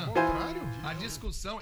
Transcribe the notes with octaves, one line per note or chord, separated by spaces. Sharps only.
E3 F4 C5 G#5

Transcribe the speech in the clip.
ao contrário. A discussão,